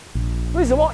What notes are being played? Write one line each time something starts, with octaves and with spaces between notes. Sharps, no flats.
A#1